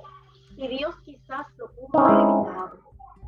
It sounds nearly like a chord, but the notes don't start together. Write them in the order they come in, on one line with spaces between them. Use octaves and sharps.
D#4 C#4 C4 E4 G#3